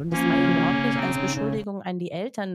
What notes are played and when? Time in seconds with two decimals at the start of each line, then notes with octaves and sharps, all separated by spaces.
0.11 F3 A#3 C#4
0.32 C#3
0.54 C#3
0.74 C#3
0.95 C#3 C4 D#4
1.15 C#3
1.37 C#3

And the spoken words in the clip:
Und das meine ich überhaupt nicht als Beschuldigung an die Eltern.